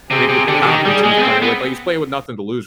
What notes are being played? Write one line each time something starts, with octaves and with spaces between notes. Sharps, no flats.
C3 G#4
C3
D3 G4
D3
D#3
G3 G#4
G#3
B3
C4
B3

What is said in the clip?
I think with the confidence he's playing with, like he's playing with nothing to lose